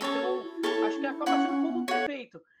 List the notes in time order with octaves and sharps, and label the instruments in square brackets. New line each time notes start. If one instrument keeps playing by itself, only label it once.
[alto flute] C#4 [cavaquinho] A4 C#5 A5
[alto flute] F#4
E4
[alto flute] E4 [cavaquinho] A4 C#5 A5
[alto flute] C#4
E4
[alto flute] C#4 [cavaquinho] C#5 F#5 C#6
[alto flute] C#4
B3
[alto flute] A4 [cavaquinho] C#5 F#5